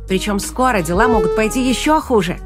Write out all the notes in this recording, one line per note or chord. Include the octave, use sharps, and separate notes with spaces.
D#4
A#1 G#2 D#3 D#4
A4
D2 C3 D#3 G#4